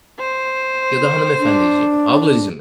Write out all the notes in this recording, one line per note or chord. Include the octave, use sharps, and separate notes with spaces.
C5
D4